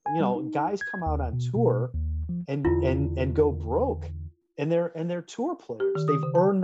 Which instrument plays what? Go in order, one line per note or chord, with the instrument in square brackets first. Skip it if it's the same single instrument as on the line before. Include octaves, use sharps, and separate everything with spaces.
[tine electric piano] G#5
G3
D#4
G#6
D#2
B2
B2
D#2
F3
[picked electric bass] E2 D3 [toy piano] E4 F4
[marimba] G4
D#3
D#6
C#3
A5